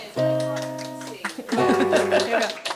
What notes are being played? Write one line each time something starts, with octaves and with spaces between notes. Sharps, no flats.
C3 D#4
G2 G3 F#4 A4 F#5 G#5